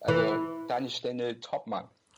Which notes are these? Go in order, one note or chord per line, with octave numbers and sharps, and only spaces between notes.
E3